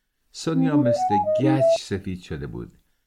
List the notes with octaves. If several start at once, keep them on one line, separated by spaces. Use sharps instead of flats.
C4
D4
D5
F#5
G#5
D#5
D#4
E5